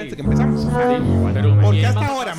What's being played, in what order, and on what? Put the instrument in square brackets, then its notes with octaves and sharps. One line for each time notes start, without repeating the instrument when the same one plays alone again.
[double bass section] D2
B3
F#1
G#2